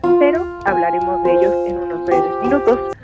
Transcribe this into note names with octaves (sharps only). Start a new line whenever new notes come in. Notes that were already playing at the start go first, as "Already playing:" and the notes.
F4
G#5
C5
G4
G4